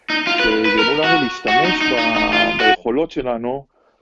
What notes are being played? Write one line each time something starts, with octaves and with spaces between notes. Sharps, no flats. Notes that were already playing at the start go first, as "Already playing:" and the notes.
D#4
F4
B4
B4
A#4
F#4
F#4
D#4
D#4
D#4
D#4
F4
F#4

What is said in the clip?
שיגרמו לנו להשתמש ב, ביכולות שלנו,